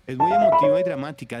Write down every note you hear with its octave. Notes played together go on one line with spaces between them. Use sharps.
A5
F5
E5
B5
C#5